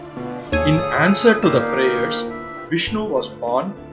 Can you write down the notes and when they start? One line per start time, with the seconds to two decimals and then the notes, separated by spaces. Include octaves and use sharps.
0.17 B2
0.52 D#2 G#4 A4 C#5 G#5 D#6
1.43 A#3 D#4 G4 D5 F5 E6
2.30 E5